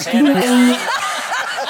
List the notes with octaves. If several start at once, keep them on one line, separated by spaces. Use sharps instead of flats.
A#3
D4
C#4
F#3
B3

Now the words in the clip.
Skjedekrans,